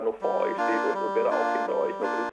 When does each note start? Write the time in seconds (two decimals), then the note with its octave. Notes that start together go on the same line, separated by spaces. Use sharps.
0.21 G3
0.57 A#3 D4 F4
0.94 G3
1.30 A#3 D4 F4
1.66 G3
2.01 A#3 D4 F4